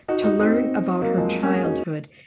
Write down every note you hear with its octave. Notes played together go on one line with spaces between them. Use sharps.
D#4 F#4
D#4 F#4
C4 D#4
F#3 A#3
F3 G#3
A#3 C#4
G#4
D#4 F#4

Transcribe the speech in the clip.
to learn about her childhood